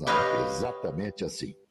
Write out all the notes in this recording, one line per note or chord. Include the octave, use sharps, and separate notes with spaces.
G4 B4 C#5 D#5 F5